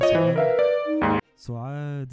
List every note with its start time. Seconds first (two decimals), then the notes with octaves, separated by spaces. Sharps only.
0.01 F4 C#5 D#5
0.15 E3 C5
0.36 A#4 B4 E5 F5
0.59 D5
0.86 D#4
1.01 D#2 G#2